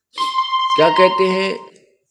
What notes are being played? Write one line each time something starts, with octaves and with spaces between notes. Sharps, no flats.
C6
C6
C6
C6
A#5
C6